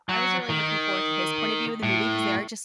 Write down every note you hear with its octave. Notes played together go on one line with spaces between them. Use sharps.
F#3
D#3
A2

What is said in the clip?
I was really looking forward to his point of view of the movie because there are just